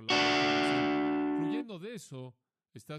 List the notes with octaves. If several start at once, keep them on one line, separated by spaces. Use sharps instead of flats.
D4 F#4